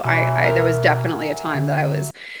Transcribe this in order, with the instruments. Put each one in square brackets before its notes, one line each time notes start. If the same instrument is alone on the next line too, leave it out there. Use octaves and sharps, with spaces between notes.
[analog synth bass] B2 [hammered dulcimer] E3 F#3
[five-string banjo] A#4
[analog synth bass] D3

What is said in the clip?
I, I there was definitely a time that i was